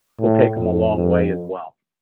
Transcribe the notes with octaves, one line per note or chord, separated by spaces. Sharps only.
A2
F2
F2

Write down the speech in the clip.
will take him a long way as well.